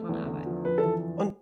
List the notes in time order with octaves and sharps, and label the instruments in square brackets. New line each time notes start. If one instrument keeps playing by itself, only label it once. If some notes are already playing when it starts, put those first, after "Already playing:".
Already playing: [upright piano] A3
E2
D3
F3
[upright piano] F2 [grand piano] B4
[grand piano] A4
[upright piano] E3